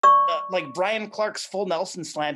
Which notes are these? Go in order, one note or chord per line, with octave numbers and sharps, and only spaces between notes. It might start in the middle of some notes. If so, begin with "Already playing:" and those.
D5 C#6 E6